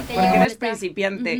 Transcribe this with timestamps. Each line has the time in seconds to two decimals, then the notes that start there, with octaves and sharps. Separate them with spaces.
0.13 F#3 F#5
0.23 E5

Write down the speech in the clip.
si te Porque eres principiante.